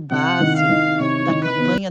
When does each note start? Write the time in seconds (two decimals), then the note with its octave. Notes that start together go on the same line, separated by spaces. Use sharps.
0.11 C3 F#5
0.40 D#3
0.55 F5
0.70 D#3
0.99 C3 C#5
1.28 D#3
1.43 B4
1.58 B3